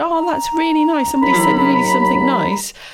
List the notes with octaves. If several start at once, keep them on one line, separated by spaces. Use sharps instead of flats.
A#5
D#2 F#3 B5